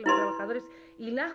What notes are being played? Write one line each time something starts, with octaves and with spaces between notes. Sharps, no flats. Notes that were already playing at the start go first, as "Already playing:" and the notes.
E4 B4 C6